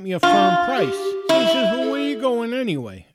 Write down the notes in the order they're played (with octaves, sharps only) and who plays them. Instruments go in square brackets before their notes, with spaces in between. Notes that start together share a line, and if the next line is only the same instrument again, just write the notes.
[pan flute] D4 [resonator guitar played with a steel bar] F4
[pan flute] G4
[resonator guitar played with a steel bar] E4
[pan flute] A4